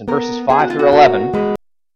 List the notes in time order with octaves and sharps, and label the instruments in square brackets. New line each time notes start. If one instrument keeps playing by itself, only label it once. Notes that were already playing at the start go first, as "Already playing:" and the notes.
[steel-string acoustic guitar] B3 [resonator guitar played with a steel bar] A#4
[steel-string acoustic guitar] B3 [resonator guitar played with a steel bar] G#4
[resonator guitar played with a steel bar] F#4
F4
F#4
[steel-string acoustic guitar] F#4 [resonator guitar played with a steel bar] A#4
[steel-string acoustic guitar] G#3 [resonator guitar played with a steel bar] B4